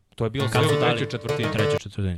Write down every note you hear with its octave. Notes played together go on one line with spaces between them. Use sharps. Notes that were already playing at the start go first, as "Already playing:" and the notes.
A2
A2
D#3
D3
D3
D#3
D3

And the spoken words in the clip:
to je bilo Kad sve su u trećoj dali, četvrtini. U trećoj četvrtini.